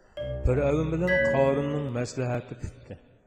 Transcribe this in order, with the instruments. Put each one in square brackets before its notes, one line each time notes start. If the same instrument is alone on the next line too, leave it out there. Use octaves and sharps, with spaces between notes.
[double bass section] C2 [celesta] D5
[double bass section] D#2 C#3 [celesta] C#5 G#6 B6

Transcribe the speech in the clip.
Firavun bilan Qorunning maslahati bitdi.